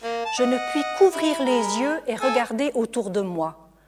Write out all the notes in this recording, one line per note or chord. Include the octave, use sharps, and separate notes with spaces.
A#3
A5
D#5 F#5
E4
G#3 A#4 B5
A4 G#5 E6